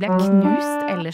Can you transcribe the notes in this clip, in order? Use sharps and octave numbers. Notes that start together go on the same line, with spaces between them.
F#3
G3
D4